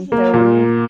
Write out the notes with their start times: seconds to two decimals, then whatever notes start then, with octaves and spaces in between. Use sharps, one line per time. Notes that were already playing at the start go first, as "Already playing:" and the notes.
0.12 A#3
0.34 A#2